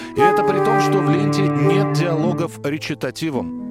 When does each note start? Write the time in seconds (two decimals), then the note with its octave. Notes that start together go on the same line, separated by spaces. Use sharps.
0.17 D3 G#4
0.44 G#4
0.54 G4
1.63 G4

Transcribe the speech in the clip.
и это при том, что в ленте нет диалогов речитативом.